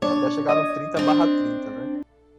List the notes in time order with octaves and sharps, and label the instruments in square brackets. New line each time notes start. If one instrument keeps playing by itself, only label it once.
[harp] D4 [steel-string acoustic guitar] C#5
[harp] D#5
[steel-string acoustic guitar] C4 D4